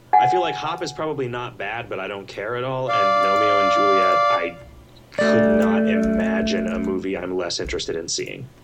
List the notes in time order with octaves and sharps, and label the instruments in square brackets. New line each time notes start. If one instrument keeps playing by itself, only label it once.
[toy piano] F#5 G#5
[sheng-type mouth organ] D5 F5
[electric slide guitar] A3 D5